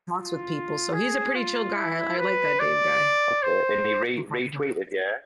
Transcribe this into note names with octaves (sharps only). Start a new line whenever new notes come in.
F4
G#4
F4
E4
B4
D5
C5